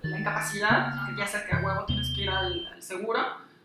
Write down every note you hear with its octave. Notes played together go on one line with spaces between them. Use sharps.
D#3 A6
C#3 A#3 B3 F6
F#2 C3 E3 G6
D#2 C3 B3 G7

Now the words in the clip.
La incapacidad, que ya sé que a huevo tienes que ir al, al seguro.